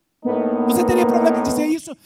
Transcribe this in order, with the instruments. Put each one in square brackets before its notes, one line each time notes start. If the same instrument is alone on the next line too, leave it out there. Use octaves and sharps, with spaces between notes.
[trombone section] A2 D#4 [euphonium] A#3 [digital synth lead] B3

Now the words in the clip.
Você teria problema em dizer isso